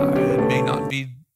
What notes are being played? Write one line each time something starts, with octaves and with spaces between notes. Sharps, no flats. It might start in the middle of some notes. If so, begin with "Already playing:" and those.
Already playing: D3 F#3 B3 C#4 C#5
G4
B4
A3 A4